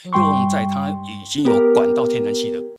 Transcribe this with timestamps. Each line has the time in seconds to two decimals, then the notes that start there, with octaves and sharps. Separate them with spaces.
0.13 G2 G3 G5 C6 C#6
1.45 B3 G4 A#4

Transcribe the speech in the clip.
用在它已经有管道天然气的